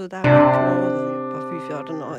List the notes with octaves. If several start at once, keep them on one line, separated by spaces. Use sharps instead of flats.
C3 D4